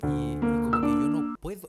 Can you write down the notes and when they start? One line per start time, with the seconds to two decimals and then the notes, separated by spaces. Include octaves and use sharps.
0.03 D2
0.42 A#3
0.73 E6
0.83 D4 D6